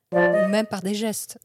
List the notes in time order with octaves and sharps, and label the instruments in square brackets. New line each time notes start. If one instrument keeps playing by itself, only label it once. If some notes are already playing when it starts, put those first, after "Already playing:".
[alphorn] F3 [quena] D5
[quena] D#5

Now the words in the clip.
ou même par des gestes.